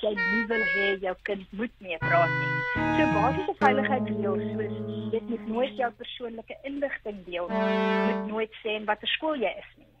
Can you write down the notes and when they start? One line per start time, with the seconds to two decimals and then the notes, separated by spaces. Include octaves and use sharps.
0.17 A#4
0.52 C#5
2.02 C3 D#3 B4
2.76 D1 A#3 D#4 G#5
3.11 F2 D#3 E3
3.61 A2 G#3
7.49 G3 A3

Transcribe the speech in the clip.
jy nie wil hê jou kind moet mee praat nie. So basiese veiligheidsreëls soos jy moet nooit jou persoonlike inligting deel nie. Moet nooit sê in watter skool jy is nie.